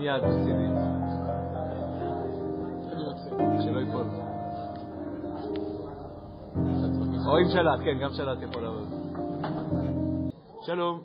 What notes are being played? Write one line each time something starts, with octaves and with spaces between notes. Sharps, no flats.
C5
F2 C3 D#3 B4 D5
C5 D#5
D#5
D5 F5
F5 G#5
D5 F5
D#5 G5
D5 F5
F4 G#4
D#4 G4
D#4 G4
G4
G#2 D#3 D4 F4
D4 F4
D4 F4
G#4
D#4 G4
F2 C3 D#3
D#4 G4
D4 F4
D4 F4
D#4
F2 C3 D#3 D4
D#4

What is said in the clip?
יד מצידי. שלא ייפול. או עם שלט, כן, גם שלט יכול לעבוד. שלום,